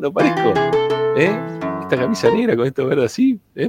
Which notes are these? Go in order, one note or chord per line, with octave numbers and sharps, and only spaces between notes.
E3 F4
G4
C3 G#4
A4
C3 A4
E3
F#2
F#2
A#4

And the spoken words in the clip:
¿No parezco? ¿Eh? Esta camisa negra con esto verde así, ¿eh?